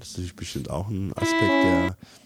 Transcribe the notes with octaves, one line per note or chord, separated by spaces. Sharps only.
E4
C#4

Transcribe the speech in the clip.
Das ist natürlich bestimmt auch ein Aspekt, der